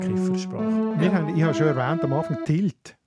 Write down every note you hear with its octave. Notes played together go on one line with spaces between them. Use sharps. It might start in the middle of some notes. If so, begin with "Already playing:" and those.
Already playing: F#3
A3
A3
G#3
E4